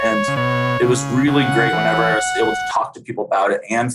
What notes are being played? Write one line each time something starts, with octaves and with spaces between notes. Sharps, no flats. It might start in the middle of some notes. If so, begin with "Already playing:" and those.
Already playing: C#5
C#3
B2 C#5
C#3
C#3 F#5
E3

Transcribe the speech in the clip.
And it was really great whenever I was able to talk to people about it and